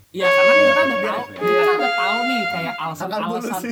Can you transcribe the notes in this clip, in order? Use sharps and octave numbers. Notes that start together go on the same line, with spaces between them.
C#5
G#4
F5